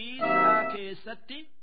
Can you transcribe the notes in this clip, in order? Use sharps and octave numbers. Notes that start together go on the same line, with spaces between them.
C3 D#3 F#3 A#3 E5